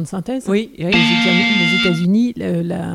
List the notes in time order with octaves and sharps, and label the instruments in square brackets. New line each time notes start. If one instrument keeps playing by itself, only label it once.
[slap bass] A#3 [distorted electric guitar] F5 A5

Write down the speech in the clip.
de synthèse. Oui, Les, les États-Unis,